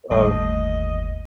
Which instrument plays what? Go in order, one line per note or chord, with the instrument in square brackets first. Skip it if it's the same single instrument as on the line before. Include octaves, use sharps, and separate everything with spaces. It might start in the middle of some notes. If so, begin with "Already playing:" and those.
[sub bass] G1 [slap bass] D#2 [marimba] A2 G3 A3 [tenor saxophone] D#5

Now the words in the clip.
of